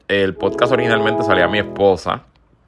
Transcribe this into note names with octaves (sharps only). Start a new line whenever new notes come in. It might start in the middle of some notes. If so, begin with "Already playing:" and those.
C2 B2 A3 E4 G#4
E2 B2 G#3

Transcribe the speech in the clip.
El podcast originalmente salía a mi esposa.